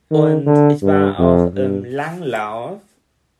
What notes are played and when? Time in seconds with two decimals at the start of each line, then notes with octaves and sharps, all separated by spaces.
0.11 D#3
0.46 D3
0.82 G2
1.19 F2
1.54 G2